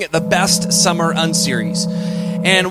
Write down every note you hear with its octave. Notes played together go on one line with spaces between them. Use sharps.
E3 F3 G#3